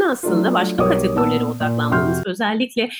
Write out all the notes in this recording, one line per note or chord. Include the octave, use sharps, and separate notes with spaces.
F#3 A3 D4 F4
B1 G3 A#4 C#5 D6 D#6
A#2 B3 A5 E6
A#2
F2 C3 F#4 C6 F6 G6